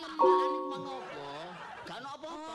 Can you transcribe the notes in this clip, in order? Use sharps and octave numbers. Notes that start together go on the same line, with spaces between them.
F#4 C5 A#5 C#6